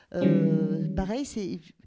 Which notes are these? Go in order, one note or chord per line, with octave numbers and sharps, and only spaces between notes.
D#3 E3 F#3 G3 C#4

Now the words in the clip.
Euh, pareil, c'est,